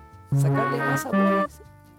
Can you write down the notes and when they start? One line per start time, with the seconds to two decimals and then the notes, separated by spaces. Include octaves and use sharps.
0.32 C#3
0.55 F#4
0.78 D#4
1.13 G3 D5